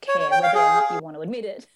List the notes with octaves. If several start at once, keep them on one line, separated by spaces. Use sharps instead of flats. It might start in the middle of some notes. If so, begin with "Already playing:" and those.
C#5
C#5
G5
F5
G#4